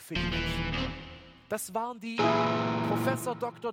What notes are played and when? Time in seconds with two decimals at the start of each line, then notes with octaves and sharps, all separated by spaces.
0.16 D#1 F3
0.32 E3
0.73 E2 C4
2.19 A#2 E3 E4 G#4